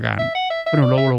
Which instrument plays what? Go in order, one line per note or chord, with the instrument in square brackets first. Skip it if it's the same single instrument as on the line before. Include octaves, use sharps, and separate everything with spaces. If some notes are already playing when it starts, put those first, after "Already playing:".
[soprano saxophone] E5
F#5
E5
E5
D5
E5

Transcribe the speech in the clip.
gana. Pero luego lo